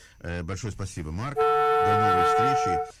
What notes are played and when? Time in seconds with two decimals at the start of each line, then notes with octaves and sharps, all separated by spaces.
1.37 A4 F#5